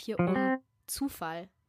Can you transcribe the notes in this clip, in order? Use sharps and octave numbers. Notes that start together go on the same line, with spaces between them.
F3
F#3
C4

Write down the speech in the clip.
hier um Zufall